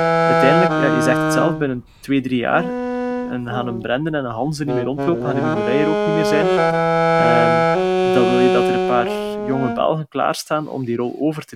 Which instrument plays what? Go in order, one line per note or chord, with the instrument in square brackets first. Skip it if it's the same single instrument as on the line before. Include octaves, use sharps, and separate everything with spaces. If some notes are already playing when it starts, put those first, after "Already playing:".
Already playing: [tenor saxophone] E3
D#3
B3
G#3
F#3
B2
C#3
A#2
B2
C#3
D#3
G#3
F#3
E3
E3
F#3
G#3
A#3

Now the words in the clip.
uiteindelijk, ja, je zegt het zelf, binnen twee, drie jaar en gaan een Brendan en een Hans er niet meer rondlopen, gaan de Mignolet er ook niet meer zijn. Ehm, dan wil je dat er een paar jonge Belgen klaarstaan om die rol over te